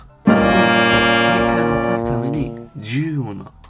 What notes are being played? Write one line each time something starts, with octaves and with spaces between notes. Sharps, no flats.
G2 A#2 A#3 C#4 D#4 D5 F6